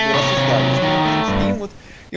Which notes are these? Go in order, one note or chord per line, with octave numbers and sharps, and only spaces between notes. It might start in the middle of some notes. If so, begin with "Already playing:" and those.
Already playing: A3
C3 C#5
C3
F#3
D#3
A3
G2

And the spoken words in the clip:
бы рассуждаю, если, допустим, снимут, и